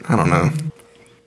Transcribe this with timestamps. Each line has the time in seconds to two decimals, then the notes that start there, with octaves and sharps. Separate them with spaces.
0.18 D#3
0.24 D3 E3
0.42 E3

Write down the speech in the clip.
I don't know.